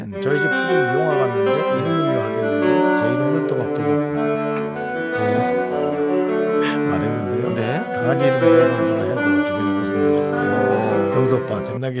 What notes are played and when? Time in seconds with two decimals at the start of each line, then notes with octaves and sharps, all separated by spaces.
0.11 G3
0.30 F#4
0.49 C4
0.69 F#4
0.88 F#4
1.07 G3
1.27 G3
1.46 C4
1.65 G3
1.84 E4
2.05 G3
2.23 A3
2.42 D4
2.61 F#3
2.81 D4
3.01 D4
3.19 C3
3.39 D3
3.58 D3
3.78 D3
3.96 D3
4.15 A3
4.35 D3
4.55 F#2
4.74 B3
4.93 E3
5.13 B3
5.31 F#2
5.51 F#2
5.70 D3
5.89 D3
6.09 F#3
6.28 A3
6.47 D3
6.66 D3
6.86 F#3
7.04 B2
7.24 B2
7.43 F#3
7.63 B3
7.81 B3
8.01 E3
8.20 C4
8.40 E3
8.59 C4
8.78 E3
8.98 F#2
9.17 D4
9.35 D4
9.55 G3
9.75 G2
9.93 D3
10.12 G2
10.32 B3
10.52 C3
10.70 G3
10.90 E3
11.10 C3
11.28 C3
11.48 G3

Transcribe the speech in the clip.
음, 저희 집 푸들 미용하러 갔는데 이름은요 하길래 제 이름을 또박또박 어. 말했는데요. 네. 강아지 이름 물어본 거라 해서 주변에 웃음 드렸어요. 어. 정수 오빠 잼나게